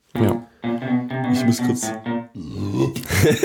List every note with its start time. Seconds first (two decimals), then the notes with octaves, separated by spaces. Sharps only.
0.16 A#2
0.64 A#2
0.82 C3
0.88 B2
1.11 C3
1.24 B2
1.36 C3
1.59 B2
1.83 A2
2.06 A#2